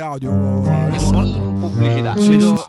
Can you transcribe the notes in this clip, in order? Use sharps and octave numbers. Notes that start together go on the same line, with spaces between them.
G2
D#3
G1
G2
A#2
G#3